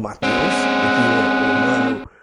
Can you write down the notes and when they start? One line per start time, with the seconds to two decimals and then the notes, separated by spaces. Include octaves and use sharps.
0.23 G#3 C4 C#4 F#5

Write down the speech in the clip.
Mateus, em que o, Emmanuel